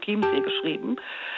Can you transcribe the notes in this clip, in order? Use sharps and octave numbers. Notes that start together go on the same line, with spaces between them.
G4 A5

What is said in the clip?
Chiemsee geschrieben,